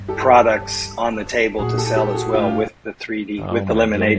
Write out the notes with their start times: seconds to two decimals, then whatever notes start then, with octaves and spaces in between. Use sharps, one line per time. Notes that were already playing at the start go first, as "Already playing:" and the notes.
Already playing: G2
0.08 G4 A4
1.59 A#2 F#4 G#4
1.77 G4 A4
1.96 G4 A4
2.15 F#4 G#4
2.34 A2 F4 G4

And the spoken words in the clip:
products on the table to sell as well with the 3D Oh with the lemonade